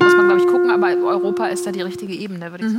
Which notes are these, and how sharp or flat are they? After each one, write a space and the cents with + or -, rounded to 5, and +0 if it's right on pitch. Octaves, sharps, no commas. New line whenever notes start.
F4 +30